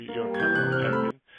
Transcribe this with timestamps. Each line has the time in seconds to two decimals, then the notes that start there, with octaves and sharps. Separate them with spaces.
0.08 A#3
0.24 G3
0.34 G#6
0.40 E3 G6
0.55 C3 F#6
0.72 C4 F6
0.82 E6
0.88 A3 B5